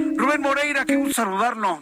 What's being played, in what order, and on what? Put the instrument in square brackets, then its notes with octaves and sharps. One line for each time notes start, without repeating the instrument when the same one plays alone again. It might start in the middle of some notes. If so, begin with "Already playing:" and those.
Already playing: [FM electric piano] C#4 D#4 E4
C#4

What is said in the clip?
Rubén Moreira, qué gusto saludarlo.